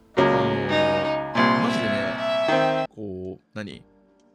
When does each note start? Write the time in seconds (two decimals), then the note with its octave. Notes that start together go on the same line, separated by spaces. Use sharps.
0.17 C#2 F#3 A#3
0.66 C#4 D#4
1.35 C2 A#2 C6
1.66 E5
2.17 E5
2.48 D#3 C4